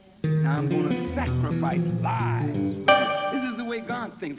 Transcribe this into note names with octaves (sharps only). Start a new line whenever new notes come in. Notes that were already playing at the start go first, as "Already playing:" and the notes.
D#3
C#3
F3
B3
E2
B2
E3
F3
A#2
A#2
D3
G2
D5 G5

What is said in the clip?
Now I'm going to sacrifice lives for you. This is the way God thinks.